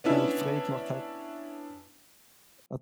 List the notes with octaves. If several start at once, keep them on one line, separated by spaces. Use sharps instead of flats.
B3 C#4 D4 E4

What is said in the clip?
die mich frei gemacht hat, an